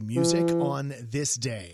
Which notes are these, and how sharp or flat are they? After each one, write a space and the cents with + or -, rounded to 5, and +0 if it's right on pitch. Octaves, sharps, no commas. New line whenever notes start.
E3 +40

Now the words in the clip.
music on this day.